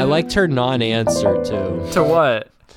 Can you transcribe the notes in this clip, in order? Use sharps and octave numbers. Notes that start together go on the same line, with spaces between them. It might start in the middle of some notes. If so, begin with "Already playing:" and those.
Already playing: F3
B3
F3
A2
E2 D5
C5
B4 D5
B3
C5 E5
E2
C3 C5 E5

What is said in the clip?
I liked her non-answer too. to what?